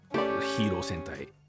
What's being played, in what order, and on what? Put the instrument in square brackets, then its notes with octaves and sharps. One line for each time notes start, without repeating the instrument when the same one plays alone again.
[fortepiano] A3 D5 [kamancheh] C#4 [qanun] G4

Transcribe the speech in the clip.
うヒーロー戦隊